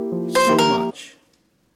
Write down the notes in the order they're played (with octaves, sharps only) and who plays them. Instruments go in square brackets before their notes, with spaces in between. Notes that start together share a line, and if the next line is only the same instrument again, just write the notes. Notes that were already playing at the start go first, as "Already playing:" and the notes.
Already playing: [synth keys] A#3 E4 G4
F3
[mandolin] C5
[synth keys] A#3 E4 G4
[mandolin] A#4